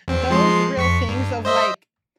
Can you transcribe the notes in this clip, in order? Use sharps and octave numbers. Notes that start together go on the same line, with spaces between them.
E2 C4
F3 G#3 C6
F2 C#6 B6
G2
C5 D#5 E5